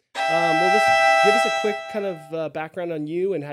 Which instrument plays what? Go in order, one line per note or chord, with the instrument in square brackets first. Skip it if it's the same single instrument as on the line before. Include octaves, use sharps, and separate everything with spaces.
[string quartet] E5 G5